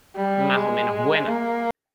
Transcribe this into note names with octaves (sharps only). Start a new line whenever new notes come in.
G3
G#3
A#3